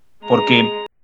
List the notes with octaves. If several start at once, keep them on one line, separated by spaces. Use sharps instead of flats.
G#3 A#5